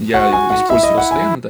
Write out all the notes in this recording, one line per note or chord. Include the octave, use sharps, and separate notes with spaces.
F#4 F#5
G#5
F#5
E4 E5
D#5
F#5
G#5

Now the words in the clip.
Я да, его использую способом. постоянно, да.